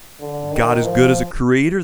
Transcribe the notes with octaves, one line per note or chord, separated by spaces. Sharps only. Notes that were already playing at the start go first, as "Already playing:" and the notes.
D3
D#3
F3